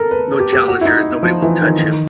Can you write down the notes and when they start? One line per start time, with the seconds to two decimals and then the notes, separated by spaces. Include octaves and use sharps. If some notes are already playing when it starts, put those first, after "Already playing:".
Already playing: A4 A#4
0.11 B4
0.40 G4
0.53 G4
0.68 F#4
0.81 E4
0.85 D#4
1.23 F3
1.42 E3
1.61 D#3
1.79 D#3